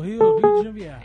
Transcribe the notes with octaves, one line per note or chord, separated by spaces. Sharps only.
A4
G#4